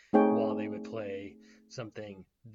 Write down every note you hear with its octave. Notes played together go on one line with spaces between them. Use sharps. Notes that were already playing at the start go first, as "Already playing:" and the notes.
A3 C4 D#4 G#4 C#5 G5